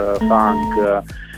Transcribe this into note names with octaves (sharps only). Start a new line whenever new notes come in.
A3 A#5
A3 A#5